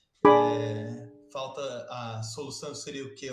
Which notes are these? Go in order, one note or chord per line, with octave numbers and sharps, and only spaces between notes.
D4 G#4 G#5 B5 D6